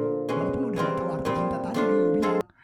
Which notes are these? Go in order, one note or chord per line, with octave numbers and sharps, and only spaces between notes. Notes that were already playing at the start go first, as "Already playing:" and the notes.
Already playing: A#2 D3 F3 A#3
B2 G#3 C#4
E3 G3 C4 F4 A#4
A#2 G3 C4 F4
F3 A3 D4 F4
G#3 C4 F4 A4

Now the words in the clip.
Walaupun udah nggak tahu arti cinta tadi gue bilang.